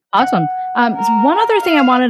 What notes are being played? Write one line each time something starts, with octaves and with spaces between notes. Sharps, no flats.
F#5
A#4
A#4
F5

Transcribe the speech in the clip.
Awesome. Um, so one other thing I wanted